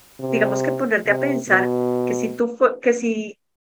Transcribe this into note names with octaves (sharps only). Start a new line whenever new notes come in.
C3
C3
B2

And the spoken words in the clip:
digamos que ponerte a pensar que si tú, que si